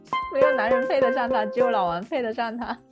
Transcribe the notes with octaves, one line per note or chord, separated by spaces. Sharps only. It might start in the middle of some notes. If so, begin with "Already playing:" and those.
C6
C5
C5
C5
C5
C5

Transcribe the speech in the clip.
没有男人配得上他，只有老王配得上他。